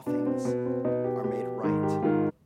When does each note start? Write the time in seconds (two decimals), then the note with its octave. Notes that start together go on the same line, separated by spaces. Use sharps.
0.06 B2 D4
0.26 C4
0.45 B2 B3
0.66 C4
0.85 B2 D#4
1.04 G4
1.24 B2 G4
1.63 G#2 D#3
1.83 G4
2.02 G#2 D#3 F4